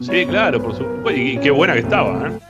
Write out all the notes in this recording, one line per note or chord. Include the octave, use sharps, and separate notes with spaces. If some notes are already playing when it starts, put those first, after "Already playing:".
Already playing: B2
C#5
B1 C5
B4
B1
A#4
A#2 G4
C#4
F3 C4
B3
C2 A3